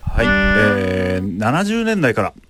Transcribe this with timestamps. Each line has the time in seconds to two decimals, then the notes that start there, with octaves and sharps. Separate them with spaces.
0.21 G3 D4
0.63 B3